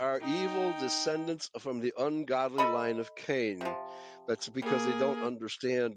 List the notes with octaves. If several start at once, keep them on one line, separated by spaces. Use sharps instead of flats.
D#4 G5
A4 D#5 B5
C3 F3
G3 A#3 G#4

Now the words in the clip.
are evil descendants from the ungodly line of Cain. That's because they don't understand